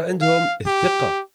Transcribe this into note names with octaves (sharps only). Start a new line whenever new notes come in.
F5
G4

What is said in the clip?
عندهم الثقة